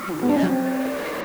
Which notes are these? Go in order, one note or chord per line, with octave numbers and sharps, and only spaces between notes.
B3
D4
C#4
F#3
C4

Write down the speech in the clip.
ya.